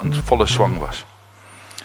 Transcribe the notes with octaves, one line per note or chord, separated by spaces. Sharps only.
D3
G#1
C#2
B2
D1